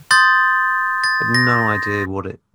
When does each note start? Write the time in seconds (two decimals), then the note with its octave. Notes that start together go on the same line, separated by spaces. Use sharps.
0.11 C6 D#6 G6 A6
1.04 A6
1.34 A#6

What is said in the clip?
I had no idea what it